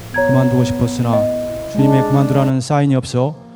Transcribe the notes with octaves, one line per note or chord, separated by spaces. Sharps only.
B3 C#5 A#5 G#6
D#5
G#3 D4